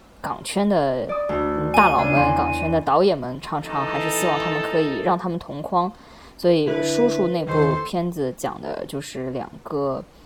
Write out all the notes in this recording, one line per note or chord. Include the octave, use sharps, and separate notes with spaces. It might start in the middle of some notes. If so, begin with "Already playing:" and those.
D5 D#6
D2
G#5 D#7
C#3 D4
E2 C6
E3 D#4 A4
D3 E4 B4
D#2 D#3 E3 A4 C5